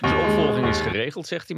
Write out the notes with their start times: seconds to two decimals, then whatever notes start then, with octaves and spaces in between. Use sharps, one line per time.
0.04 D#2
0.24 G#3
0.43 G#3
0.63 D#2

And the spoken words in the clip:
Zijn opvolging is geregeld, zegt hij.